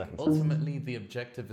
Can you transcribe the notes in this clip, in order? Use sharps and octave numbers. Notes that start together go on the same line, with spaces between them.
D#3